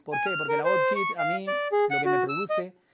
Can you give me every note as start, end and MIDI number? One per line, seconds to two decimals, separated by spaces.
0.12 0.25 80
0.26 0.47 89
0.49 0.59 70
0.65 0.92 72
0.96 1.11 85
1.18 1.36 77
1.47 1.68 74
1.72 1.85 68
1.91 2.01 78
2.05 2.24 66
2.29 2.43 88
2.50 2.58 75